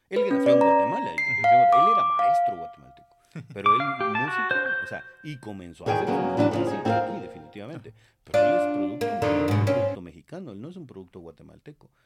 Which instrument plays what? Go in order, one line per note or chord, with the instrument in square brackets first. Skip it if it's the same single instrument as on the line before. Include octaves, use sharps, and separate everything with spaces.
[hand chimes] B4
C#4
D5
A#5
C7
F5
D6
F5
[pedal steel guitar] D6
F5
G4
A5
F#4
C5
G6
[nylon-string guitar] E2 D#3 G#4 A4 G5
C#3 F#3 A#3 B3 C#4
E3 F#3 D4 D#5 A5
A2 C#3 F3
D#4 G#4
C4 E4 F4 G#4 A#4 F5
[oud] D4 F4 D5
A#3
F2 D3 D#3
G#2 B2
C4 C#4